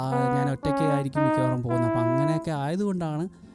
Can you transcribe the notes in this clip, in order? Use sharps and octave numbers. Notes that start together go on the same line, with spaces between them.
B3
C#4
D#4
E4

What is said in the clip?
ഞാൻ ഒറ്റയ്ക്ക് ആയിരിക്കും മിക്കവാറും പോകുന്നത്. അപ്പോൾ അങ്ങനെയൊക്കെ ആയതുകൊണ്ടാണ്